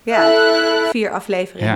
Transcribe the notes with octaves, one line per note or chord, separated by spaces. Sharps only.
E4 A4 E5 F#6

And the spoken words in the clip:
Ja, vier afleveringen.